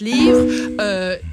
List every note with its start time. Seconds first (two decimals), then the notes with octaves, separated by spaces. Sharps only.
0.12 B3
0.19 D#4
0.26 B4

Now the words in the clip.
livres. Euh,